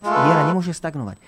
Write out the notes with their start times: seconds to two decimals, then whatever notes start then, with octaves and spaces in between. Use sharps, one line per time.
0.03 G#3
0.06 F4
0.09 A3
0.12 A4
0.15 B4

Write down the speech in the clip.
Viera nemôže stagnovať.